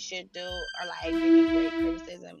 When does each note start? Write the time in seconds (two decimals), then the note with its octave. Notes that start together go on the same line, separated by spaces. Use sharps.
0.32 G6
1.02 E4